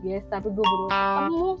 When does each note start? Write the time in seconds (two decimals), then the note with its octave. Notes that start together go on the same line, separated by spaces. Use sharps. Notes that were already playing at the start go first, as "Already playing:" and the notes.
0.64 A#5 C#6
0.91 G3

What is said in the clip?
guys. Tapi gue baru ketemu